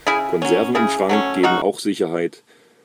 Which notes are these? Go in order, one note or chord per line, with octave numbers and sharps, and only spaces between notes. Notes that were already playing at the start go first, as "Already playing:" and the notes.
C#3 E4 G#4
F#3 C#4
C#3 E4 G#4
F#3 A3 C#4
C#3 D#4 F#4